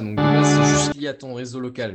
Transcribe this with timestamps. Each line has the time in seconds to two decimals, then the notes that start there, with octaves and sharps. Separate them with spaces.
0.17 D2 D3 G#3 D4 F#4